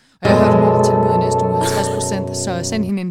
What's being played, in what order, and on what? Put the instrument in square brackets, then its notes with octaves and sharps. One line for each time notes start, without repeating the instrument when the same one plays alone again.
[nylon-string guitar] F#2 B2 [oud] G#3 [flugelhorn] A4